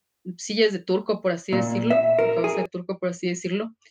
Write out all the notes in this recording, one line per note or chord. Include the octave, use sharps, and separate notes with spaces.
A#2
E5
A#4
G#4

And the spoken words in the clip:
sillas de turco, por así decirlo, cabeza de turco, por así decirlo,